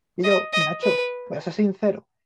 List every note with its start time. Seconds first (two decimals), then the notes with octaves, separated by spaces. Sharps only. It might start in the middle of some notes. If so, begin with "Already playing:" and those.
0.24 D#5
0.53 D#5
0.83 B4